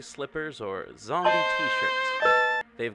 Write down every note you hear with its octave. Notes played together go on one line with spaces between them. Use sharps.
C5 D#5 A5 C6 G6
B4 D#5 A5